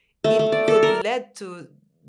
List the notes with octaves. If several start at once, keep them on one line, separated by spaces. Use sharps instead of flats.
A3
A3
D5
A4
A#4